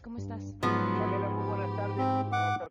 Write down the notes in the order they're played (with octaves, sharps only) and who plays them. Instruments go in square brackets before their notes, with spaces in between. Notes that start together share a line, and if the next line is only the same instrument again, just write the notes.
[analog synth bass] G2
[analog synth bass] G#2 [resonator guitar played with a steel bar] F3 B3 [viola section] F#3 G#3
[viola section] G4
[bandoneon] C4
F#5 D6